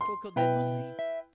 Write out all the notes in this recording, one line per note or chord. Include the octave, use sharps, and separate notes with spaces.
C6
B2 E4 B4 G5
E5